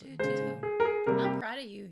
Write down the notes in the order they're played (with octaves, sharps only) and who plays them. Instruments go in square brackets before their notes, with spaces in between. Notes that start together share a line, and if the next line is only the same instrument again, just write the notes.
[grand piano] C#3 G#3 C5
G#4
A#4
G#4
C3 G3 A#3 A#4
G4